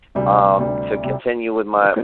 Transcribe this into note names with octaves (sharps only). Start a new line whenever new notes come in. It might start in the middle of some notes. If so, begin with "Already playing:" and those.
D2 C3 G3
D2 C3 G3
C3 G3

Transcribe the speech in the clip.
Um, to continue with my Okay.